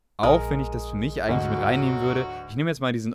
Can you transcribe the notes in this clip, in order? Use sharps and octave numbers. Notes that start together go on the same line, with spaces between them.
A#1 G#3 A#4 D#6
D2 G#2 F#3 F#4 D#5